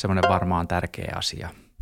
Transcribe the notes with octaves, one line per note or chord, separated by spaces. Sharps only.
C5 F5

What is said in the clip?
semmoinen varmaan tärkeä asia.